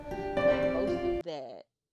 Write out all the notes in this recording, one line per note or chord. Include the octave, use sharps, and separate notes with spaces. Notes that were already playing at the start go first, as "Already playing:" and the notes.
Already playing: D4
G4
C4 D5
D5
F4